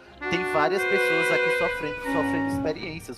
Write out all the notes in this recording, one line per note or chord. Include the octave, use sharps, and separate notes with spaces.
D4 F#4
B4 C5
C#4 A#5